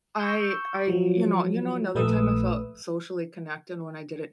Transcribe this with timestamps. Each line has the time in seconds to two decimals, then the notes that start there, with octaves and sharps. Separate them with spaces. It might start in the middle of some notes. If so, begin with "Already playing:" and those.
0.20 C#6 E6 G6
0.88 F3 F#3
1.95 A#1 A3 B4 D#6 E6